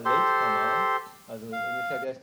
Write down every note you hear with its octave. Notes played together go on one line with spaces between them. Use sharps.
G4 A4 C5 C6
F5